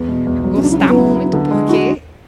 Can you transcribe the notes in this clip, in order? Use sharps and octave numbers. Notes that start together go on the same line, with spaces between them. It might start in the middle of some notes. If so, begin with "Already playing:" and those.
Already playing: E2 B3
B2
E2
F#3
C#4
C#3 D4
E4
F#3 C#4
B3
E4
B3
D3
G#3
E4 F#4